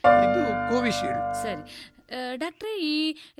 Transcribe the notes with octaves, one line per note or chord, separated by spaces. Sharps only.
G1 D5 F5